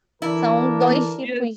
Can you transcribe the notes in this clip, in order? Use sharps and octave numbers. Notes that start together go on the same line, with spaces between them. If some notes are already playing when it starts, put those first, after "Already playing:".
D3 E3 D4 E4 A#4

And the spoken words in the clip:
São dois tipos